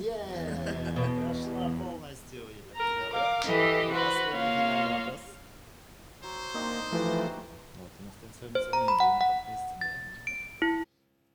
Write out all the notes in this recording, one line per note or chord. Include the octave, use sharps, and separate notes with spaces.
E2
B2
A#4 A#5
A#4 F5 D6
E3 G4 A4 D#5
F#4 B4 C5
A#3 F4 C#5 F5
F#3 C5
A#3 C4 D4 D#4
E3 F3 A3 F#4 G4 G5
C5
A#5
B5
F#5
F#5
A6
D7
E4